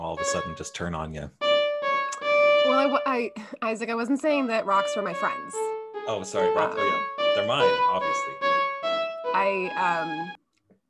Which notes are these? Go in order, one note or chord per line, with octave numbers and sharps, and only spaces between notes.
C#5
D5
C#5
D5
E5
D5
C#5
A4
G#4
A4
C#5
D5
B4
C#5
C#5
E5
B4
G#5